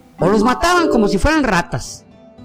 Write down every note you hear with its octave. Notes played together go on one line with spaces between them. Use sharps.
G3 C#4 D4 G4
A5 B5 C#6 D6
D#4 F#4 G#4 A4 D5